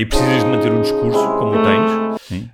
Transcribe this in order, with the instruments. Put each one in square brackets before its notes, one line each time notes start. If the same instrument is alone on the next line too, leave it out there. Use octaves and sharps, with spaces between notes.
[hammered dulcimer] C#3 F3 [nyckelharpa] D#4
[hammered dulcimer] C3 G#3 E4
[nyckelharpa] A3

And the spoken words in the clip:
E precisas de manter o discurso, como o tens. Sim.